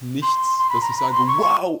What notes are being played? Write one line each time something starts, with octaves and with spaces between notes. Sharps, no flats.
C6
C6
B5
A#5
B5
C6
C#6
C#6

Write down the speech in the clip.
nichts, dass ich sage, wow,